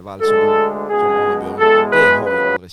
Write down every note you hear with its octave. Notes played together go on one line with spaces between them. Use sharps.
D2 D3 G#3 A4
C#2 B2 G#3 G#4
E2 B2 G#3 A4
B4
C#2 C#3 F#3 B4